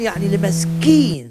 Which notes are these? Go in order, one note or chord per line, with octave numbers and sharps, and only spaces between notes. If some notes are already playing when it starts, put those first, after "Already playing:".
E3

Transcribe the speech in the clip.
يعني لمسكين